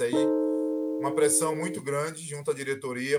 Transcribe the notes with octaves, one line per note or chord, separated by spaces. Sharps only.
D#4 A4 C5